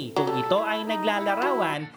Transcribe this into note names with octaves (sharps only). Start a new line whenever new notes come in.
F#3
G3 A4
E4
D#4
E4
F#3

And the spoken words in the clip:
kung ito ay naglalarawan